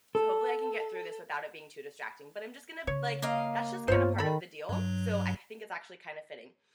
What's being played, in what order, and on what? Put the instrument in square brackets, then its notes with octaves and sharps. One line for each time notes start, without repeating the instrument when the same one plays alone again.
[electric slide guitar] A4
[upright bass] C#3 [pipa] C#5
[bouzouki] A#3 D#5 F5
[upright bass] G2 B3 [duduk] F4 [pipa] C5 C#5
[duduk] D#3 [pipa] A4 B5
[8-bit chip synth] G2 F#3